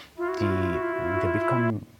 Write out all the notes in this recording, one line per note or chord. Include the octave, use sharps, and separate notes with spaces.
E4 F4
F#4
F4
F#4
F4
F#4
F4
F#4
F4
F#4
F4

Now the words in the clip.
Die, der Bitkom